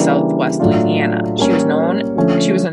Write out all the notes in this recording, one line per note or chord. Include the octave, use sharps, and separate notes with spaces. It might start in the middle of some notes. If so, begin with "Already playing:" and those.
Already playing: C#3 E3 G3 A#3 D4
A2 F#3 A3 D4 F4
G3 A#3 C#4
D3 F3 A3 C#4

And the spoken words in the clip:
Southwest Louisiana. She was known she was a